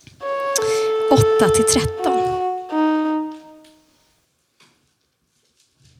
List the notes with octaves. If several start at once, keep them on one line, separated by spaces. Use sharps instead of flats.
C#5
A4
F#4
D#4